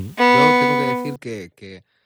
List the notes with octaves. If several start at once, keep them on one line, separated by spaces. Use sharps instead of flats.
B3